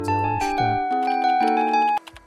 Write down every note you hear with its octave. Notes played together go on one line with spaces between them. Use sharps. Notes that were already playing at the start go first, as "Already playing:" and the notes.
Already playing: D4 F4 A4
A5
G#5
D4 G4 G5
F#5
C4 E4 G#4 F#5
G5
F#5
A#3 D#4 F#4 A4 G5
G#5
G#5